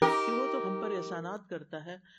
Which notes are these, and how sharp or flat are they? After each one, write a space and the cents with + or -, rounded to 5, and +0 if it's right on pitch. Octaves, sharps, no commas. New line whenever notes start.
D#4 +25 G4 -10 A#4 +0